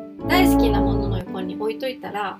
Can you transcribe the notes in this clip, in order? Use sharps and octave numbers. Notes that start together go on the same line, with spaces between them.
A1 A2 A3 C#4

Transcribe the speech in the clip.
大好きなものの横に置いといたら